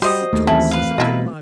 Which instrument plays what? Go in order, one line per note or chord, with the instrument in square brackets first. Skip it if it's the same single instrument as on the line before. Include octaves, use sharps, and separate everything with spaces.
[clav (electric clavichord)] G3 [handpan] F#4 [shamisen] G4 [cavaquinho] C5 D#5 D#6
[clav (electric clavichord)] D#2 [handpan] A3
[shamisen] C#3 A5 [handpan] E3 C4 [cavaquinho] E4
[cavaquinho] B4 F5
[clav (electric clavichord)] B2 [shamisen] F#3 E4 D#5